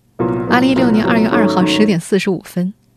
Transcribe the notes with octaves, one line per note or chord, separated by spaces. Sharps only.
C2 A#2 F#3 B3
C2 A#2 F#3 B3
C2 A#2 F#3 B3
C2 A#2 F#3 B3
G#2 D#3 F#3 A3 C#4
G#2 D#3 F#3 A3 C#4